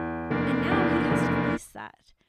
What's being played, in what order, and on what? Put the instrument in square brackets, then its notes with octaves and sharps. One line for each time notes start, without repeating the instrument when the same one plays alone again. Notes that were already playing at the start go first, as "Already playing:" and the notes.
Already playing: [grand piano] E2
[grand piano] F1 [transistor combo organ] A#3 D4
[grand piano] E2
F1